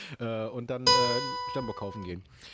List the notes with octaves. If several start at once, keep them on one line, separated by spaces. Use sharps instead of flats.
B4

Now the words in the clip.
Äh, und dann äh, Sternburg kaufen gehen.